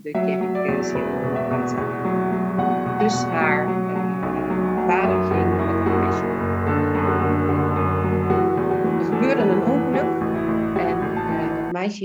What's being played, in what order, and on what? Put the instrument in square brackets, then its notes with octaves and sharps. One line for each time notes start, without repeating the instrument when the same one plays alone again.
[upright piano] F#3 E5
F#3
D5
E2
E1 B4
B2
E5
B2
E2
F#3
F#3
E2 F#5
B2
F#5
B2
F#3
F#3
F#3
B1
F#3
F#3
F#2 E5
F#1 F#4
F#2 E4
F#2 F#4
F#1
F#1
D3 A4
F#2
F#4
D3
D3 F#4
F#2
F#3
E3 F#4
E2
F#4
E3
E3 A4
E3 B4
E3
E3 F#4
A1
E4
A1
A1 F#4
A1
A5
E3